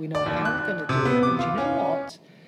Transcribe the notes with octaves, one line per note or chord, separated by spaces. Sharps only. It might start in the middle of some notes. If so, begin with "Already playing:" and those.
D5
D#2
F#6
C3
B3
D6
F4
C#4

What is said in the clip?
we know how we're going to do it, and you know what?